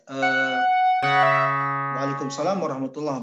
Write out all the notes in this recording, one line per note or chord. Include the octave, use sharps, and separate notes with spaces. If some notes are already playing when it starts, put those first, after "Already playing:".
F#5
C#3 F#5
E5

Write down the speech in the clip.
uh, Waalaikumsalam warahmatullahi